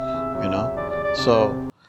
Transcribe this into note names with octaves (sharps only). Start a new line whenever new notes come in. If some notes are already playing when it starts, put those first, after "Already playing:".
Already playing: C3 E5
E2
F#3 E5
E2
E2 D5
D5
E2
D5
C3 D5
C5
C3